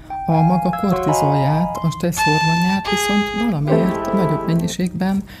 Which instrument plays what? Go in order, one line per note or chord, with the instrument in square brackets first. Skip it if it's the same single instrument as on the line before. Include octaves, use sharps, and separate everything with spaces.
[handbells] G5
F5 G#5
F5 E6 G#6
F#4 C#5 F#5 C6 C#6
D#5 F5 G#5 A#5 B5
C6
[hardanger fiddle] A5
G#4
[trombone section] G#3 E4 [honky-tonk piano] A3 C4 G4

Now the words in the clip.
a maga kortizolját, a stresszhormonját viszont valamiért nagyobb mennyiségben